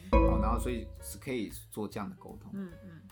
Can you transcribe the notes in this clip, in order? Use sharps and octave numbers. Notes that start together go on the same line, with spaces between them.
A1 E2 C5 C#5 B5 D#7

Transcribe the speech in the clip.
好，然后所以是可以做这样的沟通。嗯嗯。